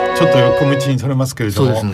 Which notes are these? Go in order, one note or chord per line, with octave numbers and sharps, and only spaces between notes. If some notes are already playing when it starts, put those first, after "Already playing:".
Already playing: B3 F#4 C#5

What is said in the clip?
ちょっと横道にそれますけれども、ね。